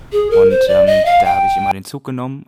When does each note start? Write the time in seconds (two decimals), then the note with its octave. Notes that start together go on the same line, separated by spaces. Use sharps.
0.12 G#4
0.31 A#4
0.50 C5
0.68 D5
0.86 D#5
1.05 F5
1.25 G5